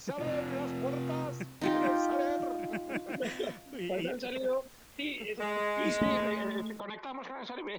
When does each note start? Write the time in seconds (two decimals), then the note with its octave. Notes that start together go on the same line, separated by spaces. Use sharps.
0.21 C3 F4
1.61 D#4 F4 G4
5.41 G#3
6.01 A3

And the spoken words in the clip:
¿Se abren las puertas en el saber? Y- Pues y- han salido, sí, sí, sí, re- eh, conectamos con el salir.